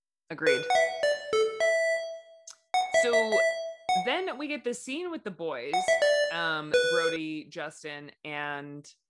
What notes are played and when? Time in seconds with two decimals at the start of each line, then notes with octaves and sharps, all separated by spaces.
0.47 B4
0.70 F#5
0.75 E5
1.03 D5
1.33 A4
1.60 E5
2.74 F#5
2.94 E5
3.13 E5
3.32 E5
3.89 F#5
5.73 F#5
5.88 E5
6.02 D5
6.74 B4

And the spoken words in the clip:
Agreed. So then we get the scene with the boys, um, Brody, Justin, and